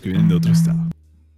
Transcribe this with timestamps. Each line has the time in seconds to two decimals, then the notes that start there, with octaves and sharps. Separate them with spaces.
0.15 E3
0.46 E3